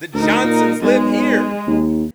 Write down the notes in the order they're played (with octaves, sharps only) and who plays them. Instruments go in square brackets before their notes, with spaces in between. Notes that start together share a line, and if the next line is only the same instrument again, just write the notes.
[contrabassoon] D2 [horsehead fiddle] D#4 A#4
[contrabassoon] A#2
[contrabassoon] B1 [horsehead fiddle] G#3
[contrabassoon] D#2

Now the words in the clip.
The Johnsons live here.